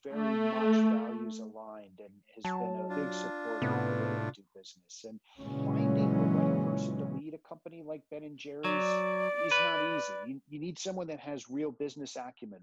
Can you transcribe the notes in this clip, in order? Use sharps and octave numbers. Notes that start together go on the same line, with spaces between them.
A3
F#3 A5
D4 F4
A2 C3 B3
A#2 C#3 E3 F#3 G#3 C#4
F#3 D5
B4